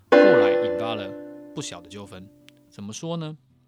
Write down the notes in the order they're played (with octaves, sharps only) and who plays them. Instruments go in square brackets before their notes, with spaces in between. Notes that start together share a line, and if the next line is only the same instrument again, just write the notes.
[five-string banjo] C4 D4 F4 B4